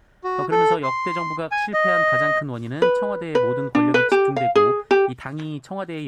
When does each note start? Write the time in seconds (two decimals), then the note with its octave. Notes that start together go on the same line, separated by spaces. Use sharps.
0.24 F#4
0.51 A4
0.83 C6
1.52 G#5
1.74 D#5
2.82 B4
3.35 B4
3.75 D4
3.94 B4
4.12 G4
4.36 F5
4.55 G#4
4.91 G4